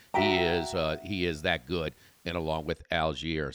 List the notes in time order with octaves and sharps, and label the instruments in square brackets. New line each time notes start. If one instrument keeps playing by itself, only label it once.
[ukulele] F#4 E5 G5 A#5